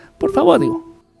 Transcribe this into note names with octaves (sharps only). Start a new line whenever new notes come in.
G4
G4
E4
E4